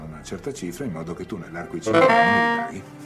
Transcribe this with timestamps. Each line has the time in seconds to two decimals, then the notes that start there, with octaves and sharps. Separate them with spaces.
1.86 A2
1.93 E3
2.01 C4
2.08 A#3